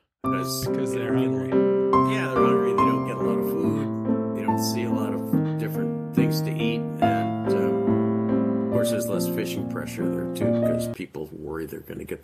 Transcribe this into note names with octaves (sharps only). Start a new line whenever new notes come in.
C3 D6
G3 C4
C3
G3 C4
C3 C6
G3 A#3 D6
C3 C6
G3 A#3
A2
A3 C4
A2 A5
A3 C4
D#3
A#3
D#3
A#3
A2 F5
G3 C4
A2
G3 C4
A#2 D5
F3 C4
A#2
F3 C4
A#2 D5
D#5